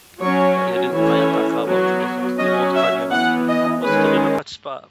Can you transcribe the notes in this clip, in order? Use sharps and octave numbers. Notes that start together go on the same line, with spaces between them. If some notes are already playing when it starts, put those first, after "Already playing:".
F#3 C#4 C#5
E3 A3 C#4 C#5
F#3 B3
F#3 C#4 D#5
E5
E3 B3 F#5
D#5
D#3 G#3 C#4 B4